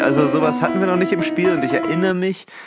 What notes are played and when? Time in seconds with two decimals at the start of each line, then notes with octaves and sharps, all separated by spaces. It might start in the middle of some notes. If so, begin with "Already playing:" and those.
Already playing: C#4 D#4 E4
0.12 C#4
0.17 C4
0.43 B3
0.67 E4
0.94 E4
1.19 D#4
1.45 E4
1.56 F4
1.70 E4
1.83 E4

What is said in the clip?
Also sowas hatten wir noch nicht im Spiel und ich erinnere mich,